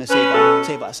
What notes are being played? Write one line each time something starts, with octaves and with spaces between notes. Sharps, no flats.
C#4 B4
B2 A4